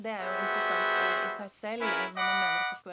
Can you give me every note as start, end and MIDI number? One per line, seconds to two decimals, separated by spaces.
0.19 1.47 55
0.19 1.47 59
0.19 1.47 66
0.19 1.47 68
0.19 1.47 72
0.19 1.47 76
1.81 2.05 61
1.81 2.05 64
1.81 2.05 65
1.81 2.05 68
1.81 2.05 70
1.81 2.05 71
2.16 2.72 75
2.16 2.72 78
2.16 2.72 83
2.16 2.72 86